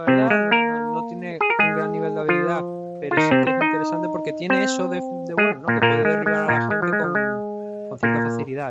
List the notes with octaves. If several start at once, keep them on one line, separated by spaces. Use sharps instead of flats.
C3 C4
G#3
A#3 A#4
G#4
A#4
G#3 G#4
F3 F4
F4
D#3 D#4
C3 C4
C4 C5
D#4 D#5
C4 C5
G#3 G#4
A#2 A#3
A#2 A#3
G#3
G#3
A#2 A#3
G#3
F3
G#3
F3
G#3
A#2 A#3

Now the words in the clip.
verdad. No, tiene un gran nivel de habilidad, pero sí que es interesante porque tiene eso de, bueno, ¿no? Que puede derribar a la gente con, con cierta facilidad.